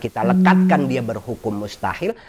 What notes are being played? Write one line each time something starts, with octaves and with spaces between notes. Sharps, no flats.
F#3